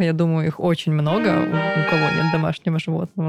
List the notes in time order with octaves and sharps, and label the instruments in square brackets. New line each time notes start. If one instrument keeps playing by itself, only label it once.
[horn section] D#4
[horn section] G3 [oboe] A#4
[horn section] G#5